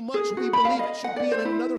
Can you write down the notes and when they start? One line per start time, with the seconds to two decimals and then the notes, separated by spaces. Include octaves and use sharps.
0.14 G#4
0.37 F#4
0.53 B5
0.65 F5
0.79 D#5
1.04 F#5
1.16 D5
1.32 C5
1.45 E4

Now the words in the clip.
much, we believe it should be in another